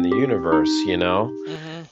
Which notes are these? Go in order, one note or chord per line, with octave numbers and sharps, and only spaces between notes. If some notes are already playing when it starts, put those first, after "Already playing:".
Already playing: C4
G4
D#4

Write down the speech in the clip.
the universe. You know hmm